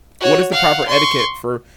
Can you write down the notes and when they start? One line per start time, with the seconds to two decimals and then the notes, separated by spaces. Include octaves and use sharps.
0.21 F#4 C#5
0.52 F5 F#5
0.88 C6 C#6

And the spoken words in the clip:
what is the proper etiquette for